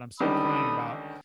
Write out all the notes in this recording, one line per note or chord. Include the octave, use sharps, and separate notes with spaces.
C#2 D3 D#3 G3 A4 B5 D#6